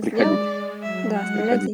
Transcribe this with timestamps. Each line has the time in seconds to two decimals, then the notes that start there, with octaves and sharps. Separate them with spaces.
0.16 G#3 D5
0.50 G#3
0.83 F#3 E5
1.16 G#3 F#5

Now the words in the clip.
приходите, Да, оставлять приходите.